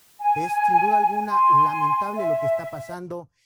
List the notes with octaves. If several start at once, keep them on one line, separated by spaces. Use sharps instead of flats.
G#5
G#5 C6
E5